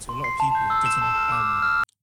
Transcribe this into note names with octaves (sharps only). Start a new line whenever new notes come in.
C6
C7
A5
G6
E6
E7
A5
F6
D6
E7
F6